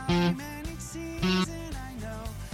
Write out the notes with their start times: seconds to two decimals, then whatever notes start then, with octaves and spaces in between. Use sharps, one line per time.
0.09 F3
1.23 F#3